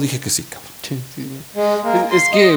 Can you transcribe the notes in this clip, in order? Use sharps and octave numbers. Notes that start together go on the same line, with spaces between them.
G#3
A#3
C6
D#5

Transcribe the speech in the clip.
dije que sí, cabrón. Sí, sí, sí. Es, es que,